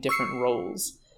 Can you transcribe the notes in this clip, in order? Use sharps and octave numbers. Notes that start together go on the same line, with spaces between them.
C#6 E6 C7 C#7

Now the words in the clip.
different roles.